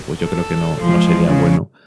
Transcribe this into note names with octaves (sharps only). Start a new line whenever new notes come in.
A4
F3 G#3
C#3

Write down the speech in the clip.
pues yo creo que no, no sería bueno.